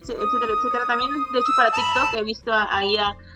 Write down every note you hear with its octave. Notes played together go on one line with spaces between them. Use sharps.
D#6
D#6
E6
A5
B5
A5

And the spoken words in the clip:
etcétera, etcétera. También, de hecho, para TikTok he visto ahí a,